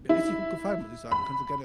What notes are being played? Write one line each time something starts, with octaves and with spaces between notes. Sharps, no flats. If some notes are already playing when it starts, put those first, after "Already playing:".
E4
B5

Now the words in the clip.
mir richtig gut gefallen, muss ich sagen. Können Sie gerne